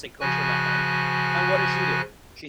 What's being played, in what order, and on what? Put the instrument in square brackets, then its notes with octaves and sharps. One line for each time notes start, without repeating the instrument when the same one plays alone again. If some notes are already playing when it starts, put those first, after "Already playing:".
[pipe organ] C#3 F3 F#4 G#5 F#6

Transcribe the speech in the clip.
say kosher land bank, and what does she do? She